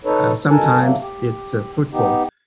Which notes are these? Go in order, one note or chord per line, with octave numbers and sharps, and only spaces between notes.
D#4 A4 B4 C#5
G2 B2 A4 A#4 G#5 A5
F#3 A3 A#3
G4
B3 D#4 G4